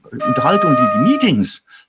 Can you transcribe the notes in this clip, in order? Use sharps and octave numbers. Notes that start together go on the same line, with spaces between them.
D#5